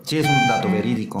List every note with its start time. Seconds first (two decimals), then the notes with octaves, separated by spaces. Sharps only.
0.24 G5
0.64 F#3